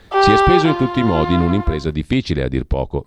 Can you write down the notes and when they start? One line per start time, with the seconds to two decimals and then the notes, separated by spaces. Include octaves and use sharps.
0.13 G4
0.69 F4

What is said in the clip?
Si è speso in tutti i modi in un'impresa difficile, a dir poco.